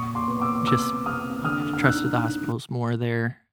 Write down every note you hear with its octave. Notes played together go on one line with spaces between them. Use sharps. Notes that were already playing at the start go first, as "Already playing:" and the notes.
Already playing: A#2 C#6 D#6
C6 D6
B3
D6 E6
C3 D6 E6
C3 D#6 F6
D3 D#6 F6
F6
D#4 E6 F#6